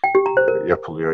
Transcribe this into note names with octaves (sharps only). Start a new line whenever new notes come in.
G5
G4
A#5
C5
A#4